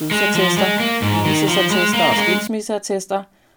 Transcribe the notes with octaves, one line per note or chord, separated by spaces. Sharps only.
G#3
F3
G#3
A#3
G#2
D#3
F3
G#3
A#3
A#3
G#3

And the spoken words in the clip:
dødsattester, hvielsesattester og skilsmisseattester.